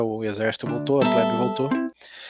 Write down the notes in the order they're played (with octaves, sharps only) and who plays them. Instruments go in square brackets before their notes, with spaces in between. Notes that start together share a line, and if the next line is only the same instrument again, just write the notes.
[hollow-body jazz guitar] D2 D4
[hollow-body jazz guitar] G3 B3 A#5 [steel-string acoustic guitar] A4 E5
[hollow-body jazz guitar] C4 E4